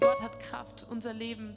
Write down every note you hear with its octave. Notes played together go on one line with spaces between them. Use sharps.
C#5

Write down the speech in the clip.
Gott hat Kraft, unser Leben